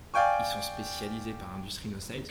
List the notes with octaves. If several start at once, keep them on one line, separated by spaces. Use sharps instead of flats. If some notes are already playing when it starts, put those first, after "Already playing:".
D5 F5 G5 G#5 C#6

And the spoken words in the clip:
ils sont spécialisés par industrie nos sites.